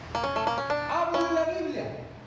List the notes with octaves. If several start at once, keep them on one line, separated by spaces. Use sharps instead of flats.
A#3
C#4
A3
A#3
C#4
D4
C#4 E4